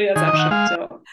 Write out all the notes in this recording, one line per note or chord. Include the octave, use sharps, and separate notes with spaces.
D#3 G#4
D#5
D#3
F#5
G#3 F5